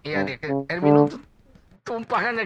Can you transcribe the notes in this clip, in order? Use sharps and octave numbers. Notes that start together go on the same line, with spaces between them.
G2
C#3
D3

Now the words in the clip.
iya dia air minum tuh tumpahkannya